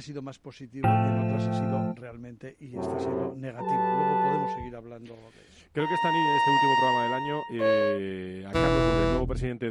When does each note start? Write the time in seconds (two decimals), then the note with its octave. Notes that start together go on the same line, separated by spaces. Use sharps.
0.84 A2 F3 A3 G5
2.75 F#2 A2 C3 F#3
3.60 F#3 G4 A4 B4 A5
5.82 A#5
7.61 C#5
8.54 E1 B1 E3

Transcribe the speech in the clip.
sido más positivo y en otras ha sido realmente y está siendo negativo. Luego podemos seguir hablando de eso. Creo que está en este último programa del año eh, a Carlos Ure, nuevo presidente